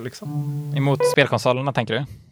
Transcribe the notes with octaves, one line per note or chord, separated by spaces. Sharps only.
D3
B4